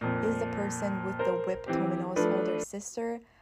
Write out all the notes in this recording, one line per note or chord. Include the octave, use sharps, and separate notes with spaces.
F2 A#2
A#4 C5
E3 C4 G4
F3 A3 D4 B4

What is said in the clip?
Is the person with the whip Tomino's older sister?